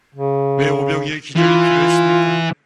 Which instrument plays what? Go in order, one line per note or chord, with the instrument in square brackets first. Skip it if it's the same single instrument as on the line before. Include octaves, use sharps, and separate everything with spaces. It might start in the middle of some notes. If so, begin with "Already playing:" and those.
[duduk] C#3
[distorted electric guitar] E3 [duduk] F4